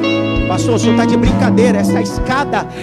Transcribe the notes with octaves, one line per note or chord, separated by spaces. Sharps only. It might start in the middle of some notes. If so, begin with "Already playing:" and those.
C#5
A#3
G2